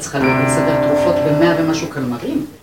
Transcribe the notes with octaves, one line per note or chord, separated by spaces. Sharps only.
D2 C3 D4 D7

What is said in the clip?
צריכה לסדר תרופות במאה ומשהו קלמרים.